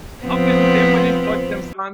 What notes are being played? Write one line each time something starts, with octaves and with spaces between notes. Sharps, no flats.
F3 B3 C4